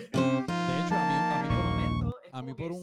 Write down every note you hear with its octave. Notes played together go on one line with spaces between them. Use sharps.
C3 C#4 G4 C5
F3 D#4 F4
A#3 A5
D#1 A#1 D#2 C#6